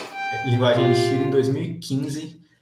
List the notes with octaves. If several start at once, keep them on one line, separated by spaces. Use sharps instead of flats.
G5
F4 G4